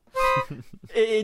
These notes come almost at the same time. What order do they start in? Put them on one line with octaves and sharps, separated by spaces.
C5 D#6 B5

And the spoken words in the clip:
et